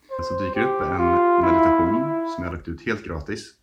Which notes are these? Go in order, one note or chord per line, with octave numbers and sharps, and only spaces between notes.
C5
G4
F4
E4
E4